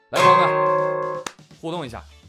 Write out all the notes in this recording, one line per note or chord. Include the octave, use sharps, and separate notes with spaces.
D#3 F#3 C5 C#5